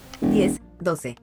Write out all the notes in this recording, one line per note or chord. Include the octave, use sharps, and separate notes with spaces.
E1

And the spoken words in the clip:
10, 12.